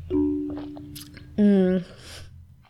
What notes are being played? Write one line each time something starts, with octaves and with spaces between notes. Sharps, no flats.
D4 F#4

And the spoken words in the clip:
Mm.